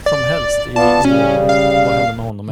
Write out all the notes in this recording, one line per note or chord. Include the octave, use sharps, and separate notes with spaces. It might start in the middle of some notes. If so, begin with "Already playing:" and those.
D5
B3 F4 D5 A5
C#3 G3 C#4
F5